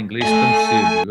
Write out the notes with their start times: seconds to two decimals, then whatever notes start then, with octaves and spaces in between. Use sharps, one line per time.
0.22 A3 A4 G#5